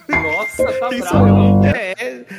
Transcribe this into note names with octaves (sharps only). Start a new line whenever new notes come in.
C7
C5
G1